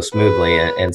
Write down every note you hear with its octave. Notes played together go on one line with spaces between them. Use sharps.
B4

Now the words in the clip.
smoothly. And, and